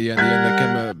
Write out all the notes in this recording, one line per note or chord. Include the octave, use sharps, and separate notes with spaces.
G3 A#4 F#5 F#6 G#6 B6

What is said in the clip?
ilyen, ilyen, nekem